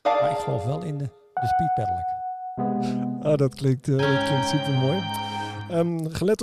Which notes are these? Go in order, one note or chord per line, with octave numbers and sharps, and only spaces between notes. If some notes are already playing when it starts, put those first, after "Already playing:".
G#4 A#4 D5 F5 A5
F#5
C3 G#3 B3
G#2 C#4 G5 G#5 A#5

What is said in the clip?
Maar ik geloof wel in de, de speed. Ah, dat klinkt, eh, dat klinkt super mooi. gelet